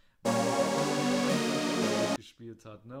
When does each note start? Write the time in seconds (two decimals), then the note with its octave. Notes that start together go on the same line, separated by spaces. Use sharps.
0.25 A#2 G3 A#3 C#4 C#5
0.77 D3 G3 B3
1.29 D3 F#3 A#3 D#5
1.81 A2 F3 G#3 C#4